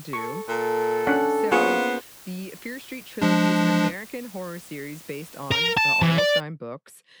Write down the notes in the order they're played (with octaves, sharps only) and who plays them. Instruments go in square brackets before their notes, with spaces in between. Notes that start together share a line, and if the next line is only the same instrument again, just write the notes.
[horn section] A4 [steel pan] C#6
[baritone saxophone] A#2 [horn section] A4
[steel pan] C#4 D4 F#5
[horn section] A#3 C#4 C5 [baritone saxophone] B3 [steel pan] F4 G#4 C#6
[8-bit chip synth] F3 G#3 D4
[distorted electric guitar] A#4
A5
E3
D5